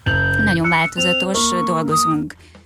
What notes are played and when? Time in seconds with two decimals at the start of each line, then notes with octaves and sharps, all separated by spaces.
0.06 F#1 G6 F7 F#7
0.64 E6 F#6 C#7
0.97 C4 F7
1.34 A#3 A#4 C#6
1.92 D#6